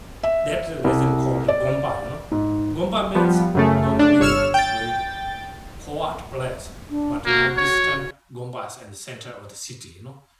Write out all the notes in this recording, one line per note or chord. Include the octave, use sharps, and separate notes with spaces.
E5
C2
D5
G#2
F3 G3 B3
F#2 C#3 A3
D4
G1 C#5 E6 F6 E7
G5 A6
D4
A#3 F#4
C#5